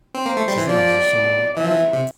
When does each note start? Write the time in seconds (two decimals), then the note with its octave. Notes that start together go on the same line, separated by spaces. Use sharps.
0.15 C4
0.25 A#3 C5
0.37 A3
0.48 G3
0.58 E3
0.69 F3 D5
1.57 E3 E5
1.64 F3
1.71 E3
1.93 C3